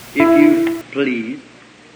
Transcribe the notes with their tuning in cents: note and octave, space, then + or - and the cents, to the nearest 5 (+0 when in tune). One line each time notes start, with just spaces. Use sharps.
E4 +15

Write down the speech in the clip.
if you please.